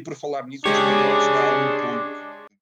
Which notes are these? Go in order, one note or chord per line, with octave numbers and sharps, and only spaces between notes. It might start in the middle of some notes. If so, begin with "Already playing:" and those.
G#3 D4 G4 G#4 C#5